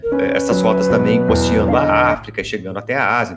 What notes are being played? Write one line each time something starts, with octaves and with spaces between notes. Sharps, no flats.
A#4
C#4 B4
F#3
B2
E2
D3 F5
D#5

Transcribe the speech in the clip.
essas rotas também costeando a África e chegando até a Ásia.